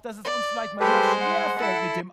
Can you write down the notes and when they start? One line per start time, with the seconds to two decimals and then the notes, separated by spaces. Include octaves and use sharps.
0.23 D5
0.80 G3 G#3 G4 A4 B4 C5
1.21 F#5
1.58 E4 A4